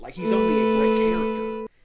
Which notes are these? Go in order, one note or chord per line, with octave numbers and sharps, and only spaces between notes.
A3 A4 B4